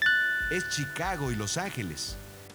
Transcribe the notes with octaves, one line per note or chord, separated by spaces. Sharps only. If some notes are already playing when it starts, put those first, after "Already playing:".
F#6 A6